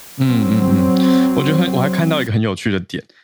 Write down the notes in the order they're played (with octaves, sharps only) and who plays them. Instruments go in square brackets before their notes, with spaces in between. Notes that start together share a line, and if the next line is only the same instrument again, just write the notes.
[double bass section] F#3 C4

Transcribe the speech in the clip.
嗯嗯嗯，我觉得很，我还看到一个很有趣的点，